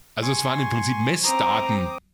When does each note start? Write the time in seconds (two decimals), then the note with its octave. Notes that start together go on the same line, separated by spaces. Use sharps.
0.22 G#5 C6 C#6
1.25 C4 A#5 D6 D#6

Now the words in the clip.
Also es waren im Prinzip Messdaten,